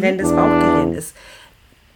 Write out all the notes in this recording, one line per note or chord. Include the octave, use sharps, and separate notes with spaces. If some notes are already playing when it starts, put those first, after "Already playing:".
E2 D4